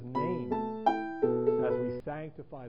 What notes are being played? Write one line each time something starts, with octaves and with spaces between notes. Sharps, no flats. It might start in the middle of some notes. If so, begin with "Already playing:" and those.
B2 B5
A3 A5
E4 G5
B2 A4
A4
B2
B4